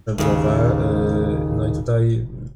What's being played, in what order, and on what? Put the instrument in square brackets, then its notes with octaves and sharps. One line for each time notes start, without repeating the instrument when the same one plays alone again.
[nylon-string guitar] D#2 A2 C#3